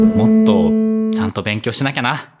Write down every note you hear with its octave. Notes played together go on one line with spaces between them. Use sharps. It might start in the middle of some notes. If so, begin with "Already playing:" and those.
Already playing: A3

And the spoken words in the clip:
もっと、ちゃんと勉強しなきゃな。